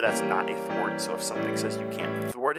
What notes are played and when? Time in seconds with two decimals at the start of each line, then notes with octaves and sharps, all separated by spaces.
0.04 E3 G3 A#3 C#4 G4
0.69 E3 G3 A#3 C#4 G4
1.34 A2 E3 G3 C#4 E4
1.99 A2 E3 G3 C#4 E4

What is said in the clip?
that's not a thwart, so if something says you can't thwart